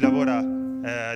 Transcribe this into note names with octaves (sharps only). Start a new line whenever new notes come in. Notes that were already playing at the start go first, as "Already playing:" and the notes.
C4